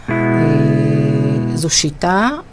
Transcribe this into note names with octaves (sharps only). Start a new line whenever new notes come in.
B2 G#3 B3 E4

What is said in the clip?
Uh, זו שיטה,